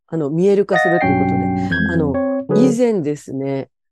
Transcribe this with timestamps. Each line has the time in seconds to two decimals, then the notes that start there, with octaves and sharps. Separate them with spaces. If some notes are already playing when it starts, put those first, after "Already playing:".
0.73 D#5 F5 F#5 D#6 A6 A#6
1.01 B1 G2 F#3 C#4 G5 C7
1.70 G#1 F2 E3 G6 G#6
1.95 F2
2.14 C4 C#5
2.49 D3 F#3 G#4 B4